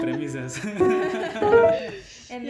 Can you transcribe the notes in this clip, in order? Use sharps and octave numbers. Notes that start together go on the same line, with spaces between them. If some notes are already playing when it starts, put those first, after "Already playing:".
Already playing: E4
F#4
G#4
A#4
E5